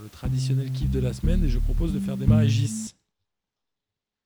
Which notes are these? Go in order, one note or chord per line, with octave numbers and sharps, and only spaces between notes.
C3
C2
D1
G3
A2